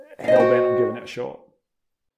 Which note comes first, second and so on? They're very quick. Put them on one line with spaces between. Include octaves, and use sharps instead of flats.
F5 D#5 C5 G5 F#4